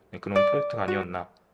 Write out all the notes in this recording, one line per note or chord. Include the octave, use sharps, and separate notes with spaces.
D5
F#4